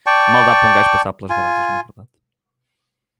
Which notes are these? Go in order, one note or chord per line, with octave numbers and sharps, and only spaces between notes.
D5 G5 A5 C#6
F4 G#5